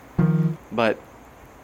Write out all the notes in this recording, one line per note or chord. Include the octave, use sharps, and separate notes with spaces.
D#3 F3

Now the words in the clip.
But